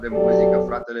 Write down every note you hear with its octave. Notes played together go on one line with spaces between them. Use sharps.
B2 F#3 G4 A4 D5